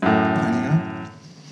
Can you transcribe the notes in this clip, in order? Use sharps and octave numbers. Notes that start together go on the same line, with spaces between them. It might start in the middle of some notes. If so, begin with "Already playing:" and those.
F#2 A2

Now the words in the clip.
Peiniger.